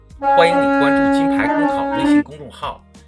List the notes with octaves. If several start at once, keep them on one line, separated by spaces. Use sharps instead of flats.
C#4
C#4
D4
D#4
D4
C#4
D#4
D4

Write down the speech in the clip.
欢迎你关注“金牌公考”微信公众号。